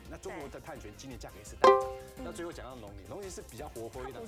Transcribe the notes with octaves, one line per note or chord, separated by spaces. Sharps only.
G4 C5